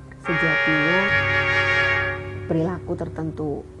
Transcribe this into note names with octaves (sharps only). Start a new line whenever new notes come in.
G4 G#4 A#4 C#5